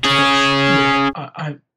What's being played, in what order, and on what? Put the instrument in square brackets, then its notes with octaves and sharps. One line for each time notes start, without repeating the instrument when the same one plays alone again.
[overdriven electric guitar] C#4 G#4